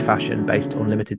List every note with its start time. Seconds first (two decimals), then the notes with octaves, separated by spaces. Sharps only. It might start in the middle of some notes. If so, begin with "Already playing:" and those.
Already playing: B2 E3 F#3 A3 C#4
0.11 D3
0.36 D3
0.53 C#3
0.71 D3